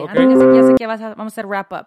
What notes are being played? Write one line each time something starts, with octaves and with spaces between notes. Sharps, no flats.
C4 C5
G4
C5
C4